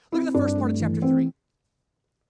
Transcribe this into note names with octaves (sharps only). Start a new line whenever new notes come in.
C4 E4
G2 D4
A3
E3
C4